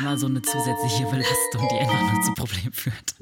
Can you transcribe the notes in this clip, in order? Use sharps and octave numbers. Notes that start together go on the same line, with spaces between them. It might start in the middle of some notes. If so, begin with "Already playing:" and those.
D4
D4 A4 F5 A#5
A#4 B4 B5
C5 D5 G#5
F#3 A3 D#4 A#5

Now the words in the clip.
immer so eine zusätzliche Belastung, die einfach nur zu Problemen führt?